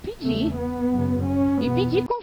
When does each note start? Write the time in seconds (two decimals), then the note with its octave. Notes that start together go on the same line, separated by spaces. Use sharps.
0.22 E2 C#3 A3
0.58 B3
0.93 F#2 C#3
1.28 C#4
1.63 E2 B2 B3